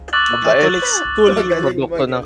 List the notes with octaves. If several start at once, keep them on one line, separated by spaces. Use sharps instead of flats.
C#6 D6 E6 F#6 A6 F#7